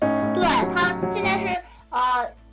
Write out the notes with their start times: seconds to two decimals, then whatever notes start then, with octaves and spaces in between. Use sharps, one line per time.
0.02 A2 C#4 D#4
0.22 A2
0.42 F#3
0.62 F#3
0.82 F#3
1.03 F#3
1.23 A2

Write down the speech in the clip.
对他现在是呃，